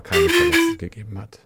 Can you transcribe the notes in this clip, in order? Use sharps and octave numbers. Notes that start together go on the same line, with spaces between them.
G4
E4
F4
E4